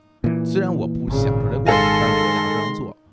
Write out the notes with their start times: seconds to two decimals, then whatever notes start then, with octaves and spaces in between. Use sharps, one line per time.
0.24 A#2 E3
1.08 G#1 A#2 C#3
1.66 D#3 G#3 A4 F5 G#5 C6 A#6